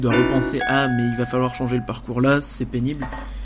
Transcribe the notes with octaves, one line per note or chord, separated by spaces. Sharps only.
C#4 D#4 E4 F#4 B4
F#5 G#6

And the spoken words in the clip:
dois repenser ah mais il va falloir changer le parcours là, c'est pénible.